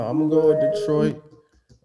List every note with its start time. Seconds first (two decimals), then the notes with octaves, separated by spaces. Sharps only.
0.11 D#4
0.30 A#4
0.48 D#5
0.71 G#4
0.97 A3